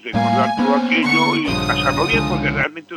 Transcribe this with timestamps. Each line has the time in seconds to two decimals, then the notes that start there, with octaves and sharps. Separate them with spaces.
0.14 A2 G3 A3 A#3 F5 G#5
0.58 A#3 B3 C#4 C5
1.05 D3 C#6
1.48 A#1 G2 C#3 F3 D#6
2.12 C2 D3 G#3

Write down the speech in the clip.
recordar todo aquello y pasarlo bien, porque realmente